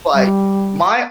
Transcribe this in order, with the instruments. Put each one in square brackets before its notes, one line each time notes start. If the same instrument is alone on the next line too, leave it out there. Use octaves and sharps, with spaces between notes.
[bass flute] G3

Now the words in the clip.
fight. My